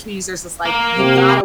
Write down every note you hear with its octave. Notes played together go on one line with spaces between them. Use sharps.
A#3
C3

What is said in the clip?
communities, there's this like, you gotta